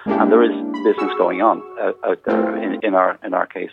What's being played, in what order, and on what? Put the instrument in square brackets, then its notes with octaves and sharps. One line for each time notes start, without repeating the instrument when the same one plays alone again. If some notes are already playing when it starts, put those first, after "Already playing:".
[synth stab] G#3 A#3 C#4 D4 E4 G4
B5
F#4 G#4 C#6 E6
A3 C4 E4 F4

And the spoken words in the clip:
And there is business going on uh, out there in, in, our in our case.